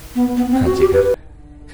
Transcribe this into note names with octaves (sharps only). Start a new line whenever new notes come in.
B3
B3
C4
F#4
G4
B4